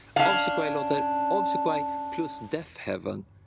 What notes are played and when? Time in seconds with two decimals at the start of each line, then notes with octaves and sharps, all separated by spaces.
0.16 C#4 D4 F5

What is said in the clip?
Obsequy låter Obsequy plus Death Heaven